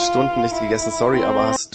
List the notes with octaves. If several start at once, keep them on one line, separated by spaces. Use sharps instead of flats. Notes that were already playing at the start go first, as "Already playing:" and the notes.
Already playing: F4
E4
C4